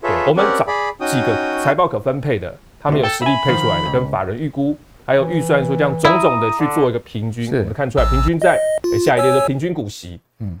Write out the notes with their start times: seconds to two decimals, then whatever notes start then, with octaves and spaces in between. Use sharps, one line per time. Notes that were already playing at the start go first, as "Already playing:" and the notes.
0.03 F4 G#4 A4 B4 C#5 E5
0.37 C4 C#4 G4 A#4 D5 F#5
0.67 G#4 D5 B5
1.01 C#4 D#4 F#4 G5 D#6
2.89 D2 C3
3.03 A4 G5
3.22 E5 G#5 B5
3.48 D#3 F3
3.86 C#2
5.18 E3
6.05 E4 A#5 D#6
6.59 D3
7.97 A1 E6
8.42 D#5
8.84 F4
9.17 C#5 G#5 E6